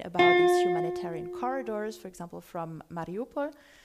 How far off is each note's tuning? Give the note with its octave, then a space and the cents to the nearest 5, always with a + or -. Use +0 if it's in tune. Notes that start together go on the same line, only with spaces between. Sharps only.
F4 +35